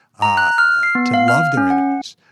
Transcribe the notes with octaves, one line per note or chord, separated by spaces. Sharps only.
A#5
F#6
F6
C7
B3
F5
F6
C#4
F#5